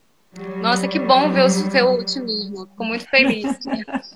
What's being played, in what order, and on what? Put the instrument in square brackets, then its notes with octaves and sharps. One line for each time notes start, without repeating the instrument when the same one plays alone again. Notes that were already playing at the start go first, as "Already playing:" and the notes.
[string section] F#3 G3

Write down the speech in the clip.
Nossa, que bom ver o seu otimismo. Fico muito feliz.